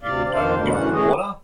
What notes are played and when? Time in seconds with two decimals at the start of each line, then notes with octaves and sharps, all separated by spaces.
0.03 D2 C3 D5 F5
0.32 F2 D#3 D4 C5 F5
0.58 B2 D3 G3 A3
0.73 F#2 E3 C#4 F#5
0.93 A3 C#4 G#4 D#5